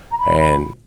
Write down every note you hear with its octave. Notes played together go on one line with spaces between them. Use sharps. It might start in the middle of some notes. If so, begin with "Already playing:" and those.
A#5
B5
B5